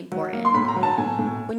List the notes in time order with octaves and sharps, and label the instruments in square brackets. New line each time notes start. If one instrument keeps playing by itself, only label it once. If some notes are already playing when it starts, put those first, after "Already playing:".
[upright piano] F#3
A#3
C6
A2 B5
A#5
F#3
A5
A2 G#5
A2